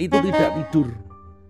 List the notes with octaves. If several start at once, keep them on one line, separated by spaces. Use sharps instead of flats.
C#4
D#4